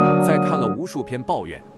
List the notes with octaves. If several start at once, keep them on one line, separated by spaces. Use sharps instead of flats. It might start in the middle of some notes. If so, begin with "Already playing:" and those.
Already playing: D3 F#3 A#3 D#6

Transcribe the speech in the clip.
在看了无数篇抱怨。